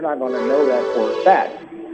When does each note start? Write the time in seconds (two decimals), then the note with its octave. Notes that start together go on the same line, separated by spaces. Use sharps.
0.23 G4 A4 B4 C#5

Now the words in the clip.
not going to know that for a fact.